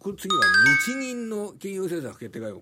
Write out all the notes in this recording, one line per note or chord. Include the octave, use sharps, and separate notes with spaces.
D#6
G#6
G6
C#7